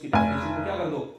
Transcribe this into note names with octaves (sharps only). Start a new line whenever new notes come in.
F1 G#5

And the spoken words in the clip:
کی ڈیفینیشن کو کیا کر دو